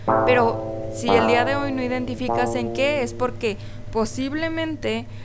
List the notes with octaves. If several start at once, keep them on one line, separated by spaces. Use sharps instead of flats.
A2 C3
G2
A2
A#2